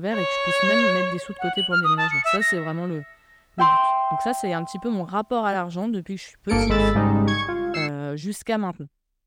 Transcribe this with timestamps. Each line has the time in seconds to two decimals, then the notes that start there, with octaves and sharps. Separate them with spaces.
0.13 C#5
1.39 F#5
1.56 F#7
1.71 F6
1.84 D#6
1.98 A5
2.11 C#7
2.25 E5
2.41 A#6
3.58 E5 G5 C6
6.49 G1 G2 A#3 A4 C#7 D7
6.69 G#1 G#3 A4 B5 E6 A6
6.95 G#2 C#3 G3 G#3 D#4
7.27 C#6 G#6
7.48 F4
7.74 E6 C7 C#7